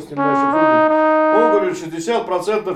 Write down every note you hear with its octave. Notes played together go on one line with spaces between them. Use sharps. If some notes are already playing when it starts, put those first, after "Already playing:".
C#4
D#4
D#4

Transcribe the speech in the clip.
с ним начали обсуждать, говорит, он говорит, 60%